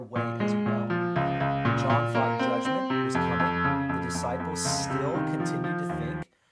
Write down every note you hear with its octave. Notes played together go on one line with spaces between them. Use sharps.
A#2
G#3
A#2
F3
C#2
C#2
A#2
A#2
A#3
C4
C4
C3
F2
F2
C#3
F2
F2
F2
C#2
C3
D#3
F3
F3
D#2